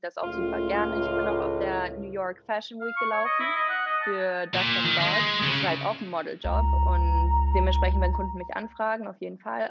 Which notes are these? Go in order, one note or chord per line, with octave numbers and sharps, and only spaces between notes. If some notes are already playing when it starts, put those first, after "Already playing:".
C#2 A2 F4
F5
C#6
C#5
D#5
E4
D#5
F#5
D#5
A5
A#2
D#3
G#3
G#3
C#3
C#2 A#5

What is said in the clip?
das auch super gerne. Ich bin auch auf der New York Fashion Week gelaufen für Dust of Gods. Ist halt auch ein Modeljob und dementsprechend, wenn Kunden mich anfragen, auf jeden Fall.